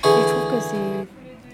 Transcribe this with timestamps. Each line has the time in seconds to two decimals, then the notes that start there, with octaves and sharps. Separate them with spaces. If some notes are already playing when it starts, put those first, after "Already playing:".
0.03 D3 E3 G#4 G#5 C#6